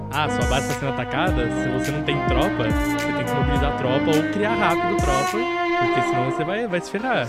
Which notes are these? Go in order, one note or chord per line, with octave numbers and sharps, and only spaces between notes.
B3
B3
B3
D#4
F4
D#4
D4
B3
D4
D#4
F4
F#4
F4